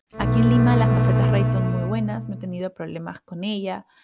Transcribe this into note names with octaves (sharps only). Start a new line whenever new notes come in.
B1 A3